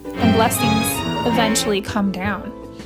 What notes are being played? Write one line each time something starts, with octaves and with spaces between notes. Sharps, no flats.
A1 F#2 C4 E5 G5
F#2 C#3 G#5 D#6
E2 A#5
C4 C#4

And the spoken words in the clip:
then blessings eventually come down.